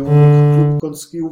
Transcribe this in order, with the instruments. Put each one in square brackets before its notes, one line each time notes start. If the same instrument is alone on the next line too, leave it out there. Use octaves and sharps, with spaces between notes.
[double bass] D3